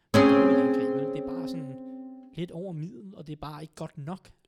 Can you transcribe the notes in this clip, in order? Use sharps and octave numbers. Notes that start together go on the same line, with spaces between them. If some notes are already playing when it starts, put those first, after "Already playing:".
C4 C#4 G#4